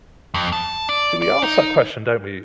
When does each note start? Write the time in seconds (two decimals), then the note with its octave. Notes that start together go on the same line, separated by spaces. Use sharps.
0.34 F2
0.53 A5
0.89 D5
1.22 D5
1.42 D#4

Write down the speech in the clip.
See, we ask that question, don't we?